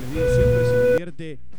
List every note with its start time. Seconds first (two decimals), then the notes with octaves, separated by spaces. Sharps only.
0.15 A#2 B4
0.27 B2
0.40 A#2